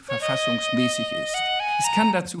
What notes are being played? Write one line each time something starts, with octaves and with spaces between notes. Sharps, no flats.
C#5
D#5
F#5
G#5
A#5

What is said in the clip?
verfassungsmäßig ist. Es kann dazu